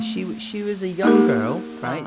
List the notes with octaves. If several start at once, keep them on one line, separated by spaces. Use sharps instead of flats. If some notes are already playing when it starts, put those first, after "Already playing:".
Already playing: A3
A#3 D#4 G4 A#4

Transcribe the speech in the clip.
She she was a young girl, right?